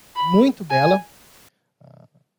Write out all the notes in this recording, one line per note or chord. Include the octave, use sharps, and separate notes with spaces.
B5
G#5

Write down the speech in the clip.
muito bela, uh,